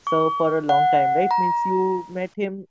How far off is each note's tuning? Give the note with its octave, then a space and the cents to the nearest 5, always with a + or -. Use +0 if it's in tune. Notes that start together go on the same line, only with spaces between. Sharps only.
C#6 +40
F#5 -10
A#5 +25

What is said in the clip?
sir for a long time right? Means you met him